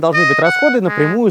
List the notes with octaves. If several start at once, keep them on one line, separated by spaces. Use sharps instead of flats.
D#5
F#5
G#3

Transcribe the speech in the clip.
должны быть расходы, напрямую